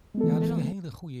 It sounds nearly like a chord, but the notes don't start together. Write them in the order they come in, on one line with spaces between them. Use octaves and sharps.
G#3 B3 A4 E3 A3